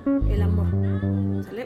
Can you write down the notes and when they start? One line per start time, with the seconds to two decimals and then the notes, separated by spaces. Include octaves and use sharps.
0.06 C#4
0.21 G#1
0.37 F2
0.72 G2
1.02 G2